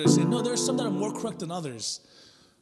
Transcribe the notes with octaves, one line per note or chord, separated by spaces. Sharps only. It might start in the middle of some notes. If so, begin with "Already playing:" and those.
D3 F3 B3